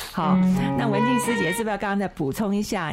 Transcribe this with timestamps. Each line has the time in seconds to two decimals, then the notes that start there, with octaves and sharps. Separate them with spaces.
0.20 F#3
0.54 C#3
0.92 B4
1.23 A#4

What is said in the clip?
好，那文静师姐是不是要刚刚再补充一下？